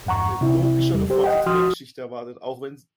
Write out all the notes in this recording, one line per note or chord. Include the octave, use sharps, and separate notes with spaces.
E2 G2 F#5 A#5 C#6
C3 E4
E2 G3
G4 C5
D#5 F#5 G5
F3 F#4 C6 D#6 F6